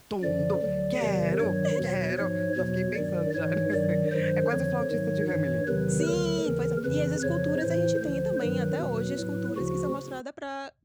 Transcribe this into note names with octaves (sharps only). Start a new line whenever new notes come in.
F#2 D3 F3 D5
D2 D3 F#3
E2 C3 D#3 F#3
G2 D#3 F#3 C#5
E2 B2 F#3
G#2 F3 C#5
E2 B2 F#3 C#5
G2 D#3 F#3 D5
G#2 E3 C#5
G2 D#3 F#3 D5
G2 D#3 F#3 C5
F2 D3 F3 C#5
G#2 D#3 F#3
G2 E3 C#5
E2 C3 D#3 F#3 B4
D2 D3 F#3 A#4
D#2 C#3 E3
F2 C#3 E3 B4
F2 C#3 F3 C#5
A2 E3 C5
D2 D3 F3 C5
G2 D#3 F#3 B4
E2 B2 F#3
A2 F#3
D2 C#3 F3 F#4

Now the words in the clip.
Tundo, quero, quero. Já fiquei pensando já nisso. É quase o flautista de Hamelin. Sim, pois é. E as esculturas a gente tem também, até hoje, esculturas que são mostradas para.